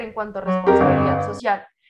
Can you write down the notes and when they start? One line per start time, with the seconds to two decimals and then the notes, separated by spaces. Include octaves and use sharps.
0.46 F#3
0.67 F2 G4 A#4
0.81 G1